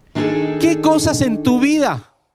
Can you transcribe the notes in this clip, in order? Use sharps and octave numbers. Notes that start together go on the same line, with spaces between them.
D#3 D4 D#4 F#4 G#4 A4